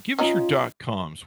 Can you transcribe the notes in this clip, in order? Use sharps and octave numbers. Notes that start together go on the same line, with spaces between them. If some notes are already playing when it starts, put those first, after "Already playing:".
C#4 D#4 F4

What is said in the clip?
Give us your dot coms.